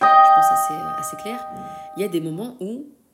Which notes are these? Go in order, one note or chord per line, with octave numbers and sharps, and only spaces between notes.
D#5 G5